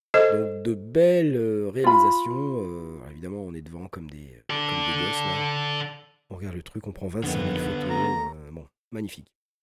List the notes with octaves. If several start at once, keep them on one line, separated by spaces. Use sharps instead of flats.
A4 C5 D#5
F4 B5
A4 D5
F2 D3 D#3 B3
A3 A#5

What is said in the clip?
Donc de belles réalisations. euh, alors, évidemment, on est devant comme des comme des gosses là. On regarde le truc, on prend 25 000 photos. euh, bon, magnifique.